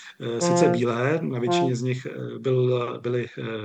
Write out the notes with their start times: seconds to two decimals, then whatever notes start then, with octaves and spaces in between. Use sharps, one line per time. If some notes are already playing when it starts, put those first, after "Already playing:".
0.41 F3
1.48 F3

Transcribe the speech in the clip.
eh, sice bílé, na většině z nich byl, byly